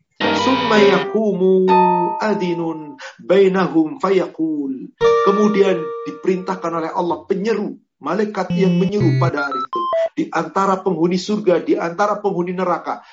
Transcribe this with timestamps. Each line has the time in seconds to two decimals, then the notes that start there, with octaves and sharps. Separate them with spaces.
0.21 G2 A#3 C#4 D#4 A#4
0.39 G#4 B5
0.76 G3 C4 C#4
1.02 G4
1.68 D#5 A5 A#5
5.01 A#4 D5
8.50 F3
9.00 C3
9.37 F6
9.51 E6
9.73 C6
9.93 E5